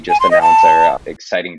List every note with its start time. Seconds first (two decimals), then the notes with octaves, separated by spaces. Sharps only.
0.09 G#5
0.20 C6
0.31 D#5
0.42 A5